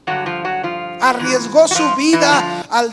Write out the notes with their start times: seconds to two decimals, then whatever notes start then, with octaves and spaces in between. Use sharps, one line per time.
0.07 G2 D3 F#3 F#4
0.26 F3 F4
0.45 F#3 F#4
0.63 F3 F4
1.19 G#2 E3
1.71 F#4
1.75 F3 F4
2.13 E3 E4
2.31 G2 D3 F3 F4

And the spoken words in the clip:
Arriesgó su vida al